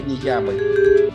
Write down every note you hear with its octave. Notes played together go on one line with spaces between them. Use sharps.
G4
G#4
G4
G#4